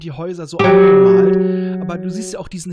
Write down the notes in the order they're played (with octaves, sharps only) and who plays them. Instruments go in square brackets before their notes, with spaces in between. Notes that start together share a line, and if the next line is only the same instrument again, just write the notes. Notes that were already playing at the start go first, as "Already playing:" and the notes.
[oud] F#3 G4